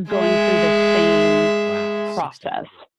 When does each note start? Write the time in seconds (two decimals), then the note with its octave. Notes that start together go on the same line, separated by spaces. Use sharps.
0.11 G#3 E5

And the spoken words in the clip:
going through the same Wow. process.